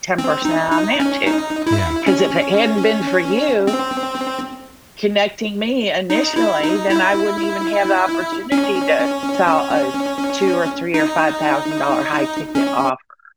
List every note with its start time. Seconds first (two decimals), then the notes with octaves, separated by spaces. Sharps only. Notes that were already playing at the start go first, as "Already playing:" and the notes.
0.18 C4
0.45 D#4
0.72 D#4
1.00 C#4
1.26 D#4
1.67 E4
2.06 C#4
3.67 C4
6.10 D#4
6.36 E4
6.63 D#4
6.90 E4
8.52 C#4
10.94 D#4
12.55 C#4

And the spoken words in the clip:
10% on that too. yeah, Because if it hadn't been for you connecting me initially, then I wouldn't even have the opportunity to sell a two or three or five thousand dollar high ticket offer.